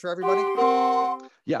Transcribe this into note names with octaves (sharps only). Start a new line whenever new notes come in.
G4 F#5 C6
C4 A#4 F#5